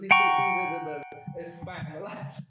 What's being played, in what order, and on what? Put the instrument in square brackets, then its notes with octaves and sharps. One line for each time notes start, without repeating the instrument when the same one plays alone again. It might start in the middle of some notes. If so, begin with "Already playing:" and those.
[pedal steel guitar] F#5 G5 A#5 C#6